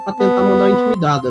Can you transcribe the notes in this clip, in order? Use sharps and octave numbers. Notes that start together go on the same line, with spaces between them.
B3